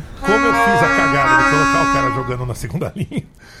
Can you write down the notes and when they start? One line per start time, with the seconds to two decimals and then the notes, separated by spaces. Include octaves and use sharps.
0.23 C#4
0.52 A#3
0.82 C#4
1.13 C#4
1.24 D#4
1.37 C#4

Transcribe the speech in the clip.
Como eu fiz a cagada de colocar o cara jogando na segunda linha,